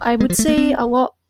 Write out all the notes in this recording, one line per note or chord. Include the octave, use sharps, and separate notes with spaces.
G#3
F3
A3
A#3
C4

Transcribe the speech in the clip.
I would say a lot.